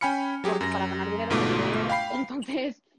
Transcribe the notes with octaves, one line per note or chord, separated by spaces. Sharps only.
C#4 G5 G#5 B5 F6 C#7
F#3 G4 G#4
F#2 A#6
G1 G#2 B2 A3 F4 D6
F5 G5 B5 C7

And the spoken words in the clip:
porque para ganar dinero, porque no tenía dinero. Entonces